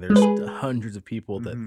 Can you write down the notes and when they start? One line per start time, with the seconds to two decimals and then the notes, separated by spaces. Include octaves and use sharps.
0.10 G#3
0.16 B4
0.22 G#4